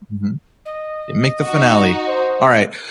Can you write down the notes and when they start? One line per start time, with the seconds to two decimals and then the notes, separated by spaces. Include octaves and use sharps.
0.65 D#5
1.45 D#4 F#4
2.08 C5